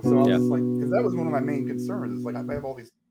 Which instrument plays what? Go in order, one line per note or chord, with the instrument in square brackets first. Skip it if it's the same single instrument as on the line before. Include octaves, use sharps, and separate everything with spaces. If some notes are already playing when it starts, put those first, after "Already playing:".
[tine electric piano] B2 B3 D4 F#4 B4